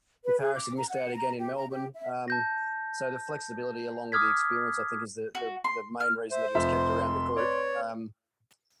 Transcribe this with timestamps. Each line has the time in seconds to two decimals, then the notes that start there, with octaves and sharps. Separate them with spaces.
0.25 B4
0.40 G#4
0.54 D6
0.77 A#5
0.89 F#5
1.14 A#5
1.38 G4
1.56 A#5
1.70 G4
1.95 E5
2.28 A5 G6 A#6
4.12 D6 D#6 F6 G#6 B6
5.35 F#4
5.64 C6
6.00 F6
6.31 C5 E5
6.55 F1 F3 E5 C6
7.36 B4 C#5 D5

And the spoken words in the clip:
if Harris had missed out again in Melbourne. Um, so the flexibility along with the experience, I think, is the the, the main reason that he was kept around the group. Um,